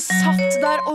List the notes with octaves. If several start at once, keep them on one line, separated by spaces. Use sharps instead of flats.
F#3
C#5
C6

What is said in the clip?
satt där och